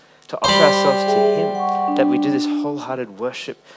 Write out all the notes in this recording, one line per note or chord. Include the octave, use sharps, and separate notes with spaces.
G3 C5 B5
G#4 E5 G5
F#5 C#6
D4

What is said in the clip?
to offer ourselves to Him, that we do this wholehearted worship